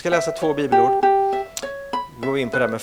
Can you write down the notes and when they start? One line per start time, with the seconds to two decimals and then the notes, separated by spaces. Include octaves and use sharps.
0.12 E5
0.42 C#5
0.72 G4
1.03 G4
1.33 E5
1.63 C#5
1.93 B5
2.23 E5
2.53 B4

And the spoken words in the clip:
ska läsa två bibelord. Gå in på det här med